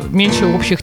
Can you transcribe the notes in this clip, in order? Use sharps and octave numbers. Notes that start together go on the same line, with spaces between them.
A#2 A3 D5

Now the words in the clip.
меньше общих